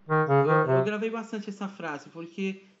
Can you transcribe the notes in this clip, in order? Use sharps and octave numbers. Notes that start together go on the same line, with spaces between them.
D#3
C#3
D#3
C3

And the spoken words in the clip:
eu, eu gravei bastante essa frase, porque